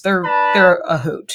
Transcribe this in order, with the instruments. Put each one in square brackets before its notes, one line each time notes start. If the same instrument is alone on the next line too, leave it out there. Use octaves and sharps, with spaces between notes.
[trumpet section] D4 B4 A5 B5